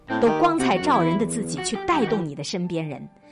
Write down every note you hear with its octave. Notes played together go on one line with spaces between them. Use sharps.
A2 C4
D#3 G4
C3 F#4
E2
F#4
F#2
E2 E4
F#4
G4
F#2 G4
D#3 F#4
G4
E3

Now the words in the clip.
都光彩照人的自己去带动你的身边人，